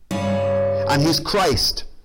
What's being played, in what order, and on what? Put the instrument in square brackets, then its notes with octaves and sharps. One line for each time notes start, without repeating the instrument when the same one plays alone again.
[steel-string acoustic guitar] D2 G2 C#3 G3 C#4 C#5